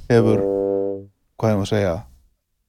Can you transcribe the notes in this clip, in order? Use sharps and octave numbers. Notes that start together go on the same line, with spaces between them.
G2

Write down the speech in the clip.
hefur, hvað hefum að segja